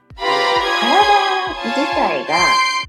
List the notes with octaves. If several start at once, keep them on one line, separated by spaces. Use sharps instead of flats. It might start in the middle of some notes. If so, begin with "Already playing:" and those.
F4 G4 B4 F5 A#5 B5
C#5 G#5 B5 C6 D#6 G#6
F4 C#5 G#5 A5
C6 G6 C7 D7